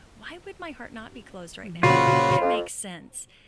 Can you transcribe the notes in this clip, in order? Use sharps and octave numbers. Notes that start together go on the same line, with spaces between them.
A#2 C#3 F4 F#4 C5 C#5 B5
F2